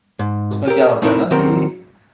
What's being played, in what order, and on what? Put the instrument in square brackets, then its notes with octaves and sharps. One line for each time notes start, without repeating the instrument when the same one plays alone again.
[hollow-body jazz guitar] G#2
G4 A#4
A3 C4 D#4 E4 A#4
D#3 F#3 C4 G4 A#4